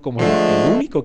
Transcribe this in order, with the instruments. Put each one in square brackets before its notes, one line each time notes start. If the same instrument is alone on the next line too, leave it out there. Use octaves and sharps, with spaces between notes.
[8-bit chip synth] D3 A3 [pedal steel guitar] F3 G#3